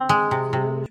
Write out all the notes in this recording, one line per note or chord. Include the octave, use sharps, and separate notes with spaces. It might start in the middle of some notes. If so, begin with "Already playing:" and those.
Already playing: C4
G#3
C3
C3